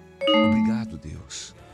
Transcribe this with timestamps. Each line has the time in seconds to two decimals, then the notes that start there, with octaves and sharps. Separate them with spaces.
0.21 C#5
0.27 D#4
0.34 A3